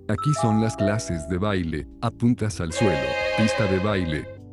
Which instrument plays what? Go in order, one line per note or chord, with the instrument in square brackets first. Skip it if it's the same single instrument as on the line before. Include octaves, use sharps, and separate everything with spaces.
[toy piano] E6
E5 F5 G#5 D6
F4 B4 E5
[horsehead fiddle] C5 [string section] C#5 D#5 G#5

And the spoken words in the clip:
Aquí son las clases de baile, apuntas al suelo, pista de baile,